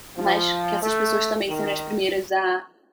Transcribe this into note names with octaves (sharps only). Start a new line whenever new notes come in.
F3
A3
D#3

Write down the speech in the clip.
mas que essas pessoas também seriam as primeiras a